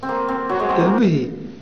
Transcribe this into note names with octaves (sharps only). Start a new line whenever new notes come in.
C4
A#3
C4
F#3 F#4
G#3 G#4
C4 C5
A#3 A#4